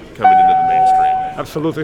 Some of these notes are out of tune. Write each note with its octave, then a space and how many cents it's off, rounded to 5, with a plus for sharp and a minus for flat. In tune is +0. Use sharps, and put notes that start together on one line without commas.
F#5 +30